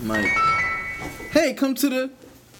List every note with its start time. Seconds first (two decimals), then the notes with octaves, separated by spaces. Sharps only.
0.14 A#6
0.25 C#7
0.36 E6
0.47 C#7
0.58 B6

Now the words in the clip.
Like, hey, come to the